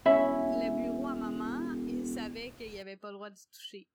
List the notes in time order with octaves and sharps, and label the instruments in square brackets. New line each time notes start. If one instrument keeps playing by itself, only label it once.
[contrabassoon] E1 [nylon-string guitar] C#4 [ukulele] E4 E5 B5